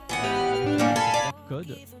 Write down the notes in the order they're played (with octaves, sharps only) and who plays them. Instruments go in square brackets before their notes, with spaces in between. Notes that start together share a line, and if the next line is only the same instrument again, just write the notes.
[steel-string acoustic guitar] E3 B3 F#5
[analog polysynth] G4 B4 F6
A2 D4
[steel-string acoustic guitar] G3 A#3 C#4
[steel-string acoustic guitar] A4 [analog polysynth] F5 G#5 B5
[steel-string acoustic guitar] D5